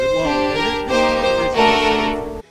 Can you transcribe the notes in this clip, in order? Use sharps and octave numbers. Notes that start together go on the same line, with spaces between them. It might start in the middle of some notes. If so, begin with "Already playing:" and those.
Already playing: C5
D4 G4
A#4
A#3 D#4 G4 C5
C5
A3 D4 F#4 A4 A#4